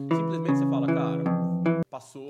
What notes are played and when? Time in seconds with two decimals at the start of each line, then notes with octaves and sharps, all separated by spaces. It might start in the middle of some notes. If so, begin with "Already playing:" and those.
Already playing: C#3
0.11 E3
0.49 C#3
0.88 E3
1.26 F2
1.66 E3